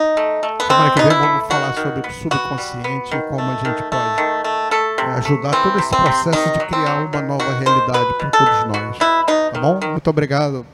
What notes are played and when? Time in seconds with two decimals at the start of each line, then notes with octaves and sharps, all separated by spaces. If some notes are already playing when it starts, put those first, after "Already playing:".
Already playing: D#4
0.17 A3
0.43 A3
0.60 B3
0.69 B2 C4
0.97 B2 D#4
1.10 E4
1.23 A3
1.50 D#3 F#4
1.77 D#3
2.04 B3
2.31 B3 F#4
2.58 G3
2.84 B3
3.11 D#3
3.38 A3
3.65 D#3
3.92 A3
4.18 D#3
4.44 A3
4.71 A3 A4
4.98 C3
5.25 A3
5.52 E3 C4
5.78 C3
5.93 C4
6.06 C3
6.33 D#3 D#4
6.60 F#3
6.73 C4
6.86 F#3
7.13 D#3
7.39 D#3 F#4
7.66 D#3 C5
7.94 F#3 B4
8.20 B2
8.33 A4
8.46 B2
8.74 B2 F#4
9.00 B2 E4
9.28 B2 D#4
9.55 D#3
9.82 D#3